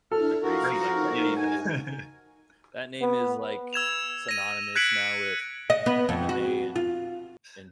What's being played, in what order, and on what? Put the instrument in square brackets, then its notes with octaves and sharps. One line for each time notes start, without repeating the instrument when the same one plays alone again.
[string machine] D4 E4 [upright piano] A4 [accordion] F6
[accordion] F3 F#4 A#4 [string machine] F5 F#5 C#6
[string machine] D#4
[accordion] G#5
[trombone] B3
[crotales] E6 G#6 E7 F7
A#6 D#7
F#6 G#6 B6 C#7 D7 F#7
[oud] D#5
B3
F2
F#4
F4